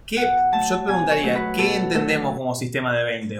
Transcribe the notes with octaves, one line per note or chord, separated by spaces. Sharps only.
B2 F#5
F#3 A3 A5
B2 G#5
C#5
F#3 A3
B4
B2 A4
F#3 A3 A4